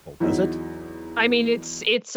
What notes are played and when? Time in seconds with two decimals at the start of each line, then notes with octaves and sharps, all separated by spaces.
0.20 E2 F#3 D#4 E4